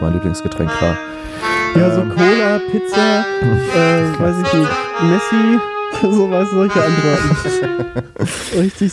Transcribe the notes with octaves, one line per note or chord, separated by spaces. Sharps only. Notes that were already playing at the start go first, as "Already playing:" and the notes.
Already playing: D#4
A#3
A3 F4
G#3 F#4
G3 G4
C4 G#4
C#4
B3
C4
A#3
A4
G#4
G#3 G4
F#4
F4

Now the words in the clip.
mein Lieblingsgetränk, klar. Ja, so Ähm. Cola, Pizza, äh, weiß ich nicht, Messi, so weißt du, solche Antworten. Richtig